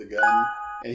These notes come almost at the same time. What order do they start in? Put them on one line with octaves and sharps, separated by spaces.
F#6 G#5 D#6